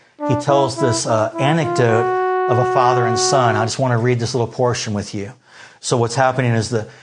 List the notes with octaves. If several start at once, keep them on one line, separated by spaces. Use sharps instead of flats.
D4
E4
E4
D#4
E4
F4
F#4